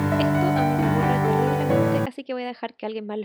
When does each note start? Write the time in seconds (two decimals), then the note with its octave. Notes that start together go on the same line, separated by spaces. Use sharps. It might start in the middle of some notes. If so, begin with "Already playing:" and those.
Already playing: G2 D3
0.12 E5
0.35 F#5
0.56 G5
0.79 D3 F#5
0.83 G2
1.02 G4
1.24 A4
1.47 B4
1.69 A2 E3 C#5